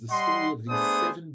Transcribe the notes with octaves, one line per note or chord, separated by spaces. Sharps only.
G3 D#5 F#5 C6
A3 B3 D4 G#4 C5 D#6